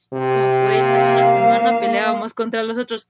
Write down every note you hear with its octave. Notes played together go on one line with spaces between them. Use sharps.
C3
A#3 F5